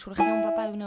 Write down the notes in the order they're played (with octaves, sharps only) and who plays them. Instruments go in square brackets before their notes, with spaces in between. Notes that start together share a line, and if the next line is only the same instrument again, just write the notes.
[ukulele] E4 G#5